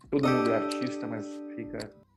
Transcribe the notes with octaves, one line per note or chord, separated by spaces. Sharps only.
D4 G4 A4 D#5